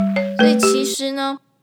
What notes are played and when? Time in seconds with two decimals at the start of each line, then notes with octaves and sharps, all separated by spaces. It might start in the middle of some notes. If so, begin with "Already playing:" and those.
Already playing: G3
0.16 C#5
0.39 A3 B4
0.63 G4